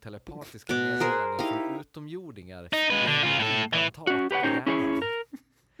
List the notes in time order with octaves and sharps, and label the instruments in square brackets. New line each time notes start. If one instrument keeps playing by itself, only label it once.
[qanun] B2 D6 [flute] F#6
[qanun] G#4 A#4 C5
[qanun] D#4 G4 F5 [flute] E4
[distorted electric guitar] D#4
G#3 B4
D3
C#3 F4
A2 A4
E3 E4
[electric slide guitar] C#4 F#4
G4 B4 C#5 F#5
C#4 D#4 G4 A#4 C5 C#5
C#4 E4 G#4 B4 C#5
A#4